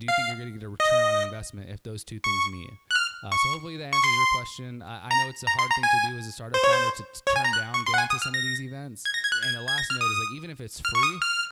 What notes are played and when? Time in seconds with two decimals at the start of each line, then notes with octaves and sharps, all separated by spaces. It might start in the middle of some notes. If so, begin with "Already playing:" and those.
0.08 F5
0.80 D#5
2.24 C#6
2.91 F#6
2.95 F6
3.32 C#6
3.93 C#6
4.04 C6
5.11 A#5
5.47 A#5
5.59 C6
5.70 A#5
5.83 G#5
6.54 C5
6.64 C#5
6.72 C5
7.27 C#5
7.36 G#5
7.44 A#5
7.53 F#6
7.74 C#6
7.86 C6
7.94 F#5
7.98 G#5
8.10 D#6
8.22 F6
8.34 A#6
9.05 G#6
9.14 A#6
9.24 G#6
9.32 F#6
9.42 G#6
9.68 G#6
9.78 A#6
9.90 F6
10.01 D#6
10.85 F6
10.95 C#6
11.03 D#6
11.22 F6